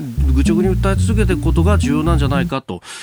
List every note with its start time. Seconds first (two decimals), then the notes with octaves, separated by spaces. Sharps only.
0.17 C#2
0.46 G#3
0.64 A#1
0.96 F#2
1.12 A#1
1.31 D4
1.44 B1
1.57 E2
1.83 B3
2.06 C2
2.22 A1
2.34 F3